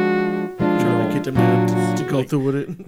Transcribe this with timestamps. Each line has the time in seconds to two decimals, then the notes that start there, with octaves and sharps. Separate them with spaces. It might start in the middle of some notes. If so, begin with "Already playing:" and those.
Already playing: F3 G#3 D4 F#4
0.60 F3 G#3 D4 F4
1.35 A#2 F#3 D4 F4 F#4
1.73 F#4